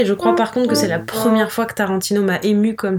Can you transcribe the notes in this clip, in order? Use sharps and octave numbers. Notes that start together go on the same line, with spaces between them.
F4
A2 D4
A3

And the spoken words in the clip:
Et je crois par contre que c'est la première fois que Tarantino m'a ému comme